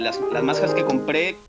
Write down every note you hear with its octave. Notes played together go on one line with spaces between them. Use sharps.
F4
G4
G#4
D#2 G4 A#4
A#4 D5
D#3
G#4 C5
G#3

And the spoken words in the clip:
las, máscaras que compré,